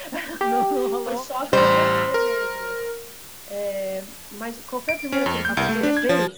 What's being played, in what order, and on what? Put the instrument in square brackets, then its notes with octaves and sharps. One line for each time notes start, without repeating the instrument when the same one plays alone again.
[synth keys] G4
[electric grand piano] A1 G3 [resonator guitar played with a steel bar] C5
[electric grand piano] A#4
D7
C#4
F2
G6
C2
A3
D4
G#6
F3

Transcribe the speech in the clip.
Não, não Foi rolou. só a coreografia mesmo. É, mas qual foi a primeira pergunta A primeira é que você fez?